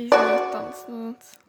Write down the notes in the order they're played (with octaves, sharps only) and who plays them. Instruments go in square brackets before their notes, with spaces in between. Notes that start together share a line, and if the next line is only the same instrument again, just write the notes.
[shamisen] F#4 D5